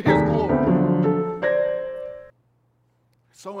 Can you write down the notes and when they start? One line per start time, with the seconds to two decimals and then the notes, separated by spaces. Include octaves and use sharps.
0.06 F1 D#2 G3 G#4 A#5 B6
0.49 D2 B3 C4
0.67 D3 F3 F#3
1.04 A4
1.42 C5 D5 G#6 A#6